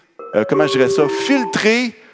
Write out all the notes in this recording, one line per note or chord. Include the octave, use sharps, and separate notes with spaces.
A#4
C#5
G4
E4
A5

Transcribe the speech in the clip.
euh, comment je dirais ça, filtrée